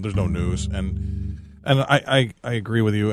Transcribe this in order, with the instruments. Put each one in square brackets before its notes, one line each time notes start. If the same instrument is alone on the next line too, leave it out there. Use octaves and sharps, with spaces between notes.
[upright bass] D2 G2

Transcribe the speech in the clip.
There's no news, and and I I, I agree with you.